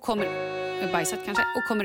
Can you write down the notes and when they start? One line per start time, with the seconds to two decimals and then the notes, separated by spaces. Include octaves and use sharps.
0.17 G#1 F#4 C#5 C#7
1.35 A#5 F6 A6